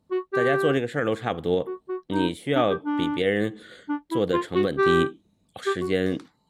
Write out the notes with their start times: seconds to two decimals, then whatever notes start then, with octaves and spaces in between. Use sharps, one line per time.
0.11 F#4
0.33 G4
1.66 F#4
1.89 F#4
2.12 D#4
2.55 D4
2.70 G4
2.85 D4
3.89 D4
4.11 E4
4.33 F4
4.55 F#4
4.78 G4
5.66 G4
5.81 F#4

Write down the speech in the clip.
大家做这个事儿都差不多，你需要比别人做的成本低，时间